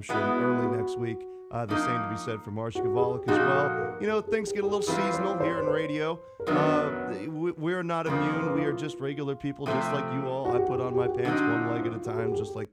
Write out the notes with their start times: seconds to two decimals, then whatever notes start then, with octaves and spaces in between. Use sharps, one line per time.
0.09 B2 G#3 B3 E4
0.36 F#4
0.62 F#4
1.69 F3 A#3 D#4
2.75 F#4
2.97 G#4
3.01 G4
3.28 A#2 F3 A#3 D#4 F#4 G#4
3.55 A4
3.76 A4
3.81 A#4
4.08 A4
4.27 G#4
4.47 G4
4.63 G4
4.67 G#4
4.87 E3 G3 C4 F4 B4
5.14 C5
5.40 C5
5.57 B4
5.68 C5
6.40 A#4
6.47 F#2 D#3 F#3 B3 D4 B4
8.06 F2 C#3 F3 A#3 A#4
8.33 B4
8.53 E4
8.59 F4
9.66 C3 F3 A3 C4
10.45 F#4
10.56 G4
10.65 F#4
10.75 G4
10.85 F#4
10.95 G4
11.05 F#4
11.16 G4
11.25 D3 F#3 A3 C4 D#4 F#4
11.51 E4
11.79 F4
12.05 F#4
12.16 A4
12.23 G#4
12.32 G4